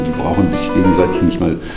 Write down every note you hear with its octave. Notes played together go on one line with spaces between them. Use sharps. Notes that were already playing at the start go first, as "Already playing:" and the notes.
Already playing: B3
B3
B3
D4
B4
A#4
F#4
E4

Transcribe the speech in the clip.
Die brauchen sich gegenseitig nicht mal